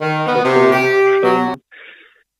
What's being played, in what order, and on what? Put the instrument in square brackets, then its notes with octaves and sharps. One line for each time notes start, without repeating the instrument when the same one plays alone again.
[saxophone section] D#3
B3
C3
G4
F#3